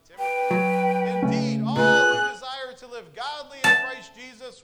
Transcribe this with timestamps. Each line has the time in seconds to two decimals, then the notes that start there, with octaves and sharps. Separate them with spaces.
0.19 B4 G5
0.51 F#3
1.22 C#3 A3 C#4
1.76 A#2 G#4 B4 F#6
3.64 A5